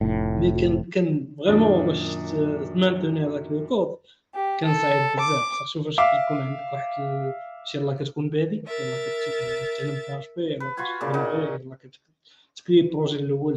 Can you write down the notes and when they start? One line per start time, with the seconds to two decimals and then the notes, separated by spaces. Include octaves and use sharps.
0.01 F1 A2
1.46 F#2 A#2 D#3 D4 D#6
4.34 G4
4.63 A4
5.20 D6
5.98 E5 F5 D6
8.66 A#4 E5 A6
10.60 B4
10.77 F4 F#4 B4 G#5
11.01 A#2 C#3 D4
11.14 A#2 D#4 F#5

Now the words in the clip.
mais كان كان vraiment باش تmaintenir هذاك le code كان صعيب بزاف صح شوف فاش كتكون عندك واحد باش يلا كتكون بادي يلا كتعلم PHP يلا كتخدم به يلا كتcréer ال projet الأول